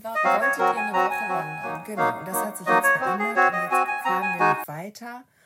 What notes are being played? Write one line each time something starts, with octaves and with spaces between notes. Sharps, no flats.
D#5
F#3 C4 F#4 F5
C#5
F#3 C4 F#4 A#4
G#5
F#3 C4 F#4 A#5
G#5
F#3 C4 F#4
F#3 A#3 D#4
F#3 A#3 D#4 F5
F#3 A#3 D#4
F#3 A#3 D#4 D#5
C#5
C4 F#4 C5
G#4
C4 F#4 C#5
D#5
C4 F#4 G#5
G#5
C4 F#4 A#5
G#5
G#3 D#4 F#4 G#5